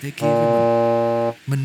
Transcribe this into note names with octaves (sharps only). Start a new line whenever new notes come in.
A#2